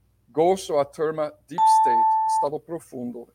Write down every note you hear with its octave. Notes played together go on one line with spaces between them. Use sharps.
A5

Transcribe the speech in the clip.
gosto da terma deep state, estado profundo.